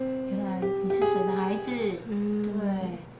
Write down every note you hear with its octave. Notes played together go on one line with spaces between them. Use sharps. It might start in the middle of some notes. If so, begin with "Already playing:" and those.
Already playing: C4
G4
G4
G#4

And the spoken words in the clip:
原来你是神的孩子，嗯、对，